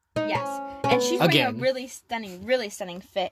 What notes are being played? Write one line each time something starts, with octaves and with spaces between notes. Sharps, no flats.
D#4
C#4
C#4
B3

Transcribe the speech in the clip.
Yes. And she's wearing Again. a really stunning, really stunning fit.